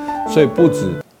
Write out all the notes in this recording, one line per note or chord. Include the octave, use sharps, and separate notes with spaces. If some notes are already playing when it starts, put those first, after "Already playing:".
Already playing: D4
A5
G5
A3
C#5
D3 B4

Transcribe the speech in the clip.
所以不止